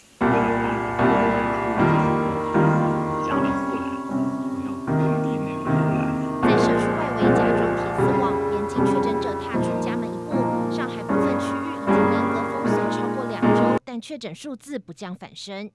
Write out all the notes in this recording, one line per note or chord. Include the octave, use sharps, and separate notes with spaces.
C2 A#2 G3
C2 A#2 G3
F2 D#3 G3 A#3 F4
F2 D#3 G3 A#3 F4
C3 G3 C#4
C3 G3 C#4
C3 D#3 A#3
C3 D#3 A#3
C2 A#2 F3 G#3
C2 A#2 F3 G#3
F2 C#3 G3
F2 C#3 G3
A#2 F3 A#3 D#4
A#2 F3 A#3 D#4
G2 G3 A#3 C#4 G#4
G2 G3 A#3 C#4 G#4
A#2 G#3 D#4
A#2 G#3 D#4